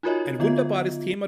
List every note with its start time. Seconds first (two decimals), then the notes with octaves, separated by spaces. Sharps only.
0.03 D#4 F4 F#4 A#4 C#5 D#5
0.39 D3 B3 F4 D#5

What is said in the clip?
Ein wunderbares Thema.